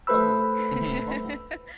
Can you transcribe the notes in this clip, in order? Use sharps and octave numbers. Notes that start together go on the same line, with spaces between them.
A3 A4 B4 C5 B5 E6